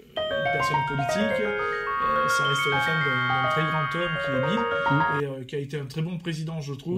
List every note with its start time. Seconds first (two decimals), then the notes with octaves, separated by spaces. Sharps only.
0.16 D#5 G7
0.31 C#5 G6
0.45 F5 C#7
0.59 C6 F7
0.73 A#5 G7
0.88 F6
0.99 F5 D#7
1.09 D#5
1.16 C#5 G#6
1.30 C5 C7
1.45 G#4 F6
1.59 A#4 D#6
1.73 A#6
1.87 C#6
2.02 C#6
2.16 C5 F6
2.30 F6
2.45 G7
2.59 C#7
2.72 G#5 G6
2.86 A#6
3.01 C7
3.15 C7
3.29 G5 D#6
3.43 D#5 D#6
3.58 G#6
3.73 D#7
3.86 D#6
4.01 F7
4.14 C#5 G7
4.24 C#5 G6
4.34 C5
4.43 A#4 D#6
4.57 A#4 D#6
4.71 C#5 F6
4.85 A#5 F6
5.00 A#5 G#6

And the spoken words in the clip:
personne politique, euh, ça reste la femme d'un très grand homme qui est Bill et euh, qui a été un très bon président, je trouve.